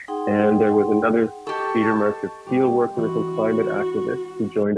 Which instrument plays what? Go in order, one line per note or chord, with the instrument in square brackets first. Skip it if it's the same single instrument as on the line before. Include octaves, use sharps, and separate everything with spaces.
[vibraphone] D#4 G#4 F#5 G5 C6
[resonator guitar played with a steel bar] G4 A4 [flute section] D#5 A5 C#6
[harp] G#3 C4 G4
[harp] E3 [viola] F#4